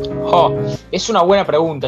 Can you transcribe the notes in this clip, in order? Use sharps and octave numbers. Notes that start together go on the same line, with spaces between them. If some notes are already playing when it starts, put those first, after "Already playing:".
Already playing: C#2
C#3 F#3 B3 D#4
B2 G#3